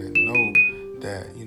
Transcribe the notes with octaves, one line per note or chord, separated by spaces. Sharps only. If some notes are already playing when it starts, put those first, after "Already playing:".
Already playing: D4 F4 A#4
E7
D#7
D#7